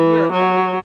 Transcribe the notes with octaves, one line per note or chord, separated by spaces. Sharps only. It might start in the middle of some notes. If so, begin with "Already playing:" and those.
Already playing: E3
F#3